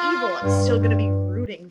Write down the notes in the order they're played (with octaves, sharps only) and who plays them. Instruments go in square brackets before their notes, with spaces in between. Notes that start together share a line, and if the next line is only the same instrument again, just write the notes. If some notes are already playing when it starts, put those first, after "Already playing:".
Already playing: [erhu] F4
[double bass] G2
G2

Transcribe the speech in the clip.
evil, I'm still going to be rooting